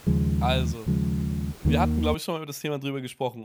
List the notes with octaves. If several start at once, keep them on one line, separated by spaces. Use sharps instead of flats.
D#2 C#3 F3 G#3
D#2 C#3 F3 G#3
D#2 D#3 F#3 A#3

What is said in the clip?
Also, wir hatten, glaube ich, schon mal über das Thema drüber gesprochen.